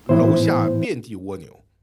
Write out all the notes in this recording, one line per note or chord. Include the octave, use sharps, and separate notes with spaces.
A2 E3 B3 E4 C5